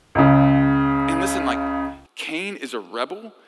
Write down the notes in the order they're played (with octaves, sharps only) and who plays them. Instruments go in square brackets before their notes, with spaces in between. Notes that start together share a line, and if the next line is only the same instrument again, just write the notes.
[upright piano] C#2 C#3